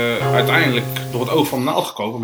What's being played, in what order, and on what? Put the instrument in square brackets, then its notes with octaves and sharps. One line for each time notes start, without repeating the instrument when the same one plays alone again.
[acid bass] C3 [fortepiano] F4 G#4 C#5